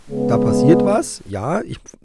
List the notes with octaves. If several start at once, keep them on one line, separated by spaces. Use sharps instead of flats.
C#3 G#3 B3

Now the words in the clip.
da passiert was. Ja, ich,